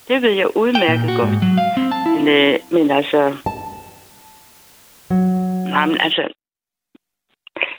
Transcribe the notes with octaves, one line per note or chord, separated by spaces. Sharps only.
G5
A#2
F#4
G#2
F#3
F5
C4
A5
E4
A5
F#3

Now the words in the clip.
Det ved jeg udmærket godt. Men, øh, men altså... Nej, men altså...